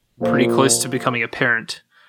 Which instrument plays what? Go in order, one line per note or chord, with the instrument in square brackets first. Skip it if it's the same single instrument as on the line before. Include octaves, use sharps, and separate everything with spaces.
[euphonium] A#2 [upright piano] F3 A#3 F4 A4 C5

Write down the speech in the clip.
pretty close to becoming a parent,